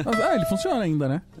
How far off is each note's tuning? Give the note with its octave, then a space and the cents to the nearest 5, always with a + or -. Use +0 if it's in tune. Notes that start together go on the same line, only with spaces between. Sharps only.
E5 -5